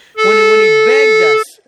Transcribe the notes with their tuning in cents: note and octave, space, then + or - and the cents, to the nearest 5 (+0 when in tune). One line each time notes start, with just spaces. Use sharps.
A4 -15